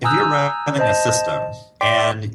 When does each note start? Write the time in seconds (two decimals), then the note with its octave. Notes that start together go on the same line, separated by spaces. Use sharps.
0.04 G#5 A#5 D#6 E6 F#6 G6
0.79 C5 D#5 A5
1.81 D5 G5 C6 D6 B6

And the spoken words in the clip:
if you're running a system and